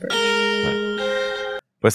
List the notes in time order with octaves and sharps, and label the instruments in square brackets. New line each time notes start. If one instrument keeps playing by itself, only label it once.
[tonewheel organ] G#3 [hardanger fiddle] A#4 [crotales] F6 G7
[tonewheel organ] G#4 G5 A#6 [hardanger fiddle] C5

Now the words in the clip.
Purge. Pues